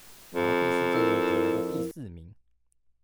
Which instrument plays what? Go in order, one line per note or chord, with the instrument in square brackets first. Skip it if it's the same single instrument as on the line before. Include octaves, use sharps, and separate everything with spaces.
[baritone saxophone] F2
[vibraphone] E4 A#4